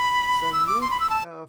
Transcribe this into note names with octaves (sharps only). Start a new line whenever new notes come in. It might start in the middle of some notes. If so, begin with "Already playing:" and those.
Already playing: B5
E6
D6
C6
B5
E6
A5